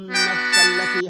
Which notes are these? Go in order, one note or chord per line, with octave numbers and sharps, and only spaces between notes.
B3 D4 F#4 G5
A5